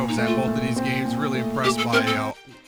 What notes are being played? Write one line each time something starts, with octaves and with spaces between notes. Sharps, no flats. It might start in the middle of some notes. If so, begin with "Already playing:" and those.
Already playing: A#2
D#4
A3
F4
A#2
C4
A#2
A3
A#2 G4
A4
C4 A#4
A4